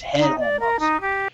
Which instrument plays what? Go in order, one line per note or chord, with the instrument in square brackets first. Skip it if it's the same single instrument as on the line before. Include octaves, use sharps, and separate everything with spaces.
[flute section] D#4
D5
A#4
D#4
G4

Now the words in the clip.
head almost.